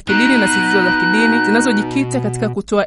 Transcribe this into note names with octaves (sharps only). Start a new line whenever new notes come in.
B2 D#4 F#6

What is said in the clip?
kidini na zisizo za kidini zinazojikita katika kutoa